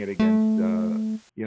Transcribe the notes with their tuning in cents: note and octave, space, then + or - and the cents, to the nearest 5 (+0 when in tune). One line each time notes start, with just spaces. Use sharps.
A3 -15